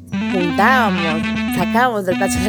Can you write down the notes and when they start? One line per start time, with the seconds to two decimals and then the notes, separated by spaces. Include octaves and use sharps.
0.13 G3
0.21 A3
0.30 B3
0.40 D4
0.49 C4
0.59 A3
0.88 F#3
0.97 G3
1.10 A3
1.23 A3
1.35 A3
1.48 B3
1.61 A3
2.11 B3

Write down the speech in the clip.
juntábamos, sacábamos del tacho de